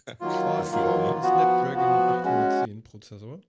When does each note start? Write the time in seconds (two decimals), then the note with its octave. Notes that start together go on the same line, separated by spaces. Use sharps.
0.21 D#3 F#3 A#3 F4
0.71 D#3 F#3 A#3 F4
1.22 F3 B3 F#4
1.73 F3 B3 F#4
2.24 G#3 C#4 F#4